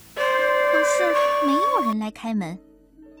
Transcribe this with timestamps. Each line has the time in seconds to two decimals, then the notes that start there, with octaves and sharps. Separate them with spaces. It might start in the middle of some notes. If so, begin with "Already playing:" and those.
0.17 C5 D5
1.13 C#6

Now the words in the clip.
可是没有人来开门。